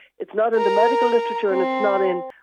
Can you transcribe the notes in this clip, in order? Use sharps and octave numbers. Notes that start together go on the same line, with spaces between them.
A#4 A#5
C4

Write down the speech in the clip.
It's not in the medical literature and it's not in